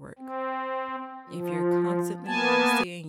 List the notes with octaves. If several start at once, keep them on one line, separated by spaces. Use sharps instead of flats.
C4
F3
A#3 B3 G#5 A5